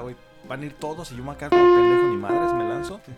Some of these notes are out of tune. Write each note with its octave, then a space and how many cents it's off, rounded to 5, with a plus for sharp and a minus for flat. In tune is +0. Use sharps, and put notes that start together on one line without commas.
F4 +20
F4 -10